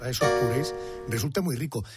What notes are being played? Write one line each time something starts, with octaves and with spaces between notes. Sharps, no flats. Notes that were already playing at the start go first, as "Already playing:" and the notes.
A#3 F#4 D5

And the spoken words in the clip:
a esos purés, resulta muy rico.